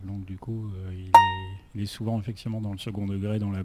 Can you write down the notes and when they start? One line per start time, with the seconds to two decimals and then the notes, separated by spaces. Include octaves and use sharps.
1.14 A#5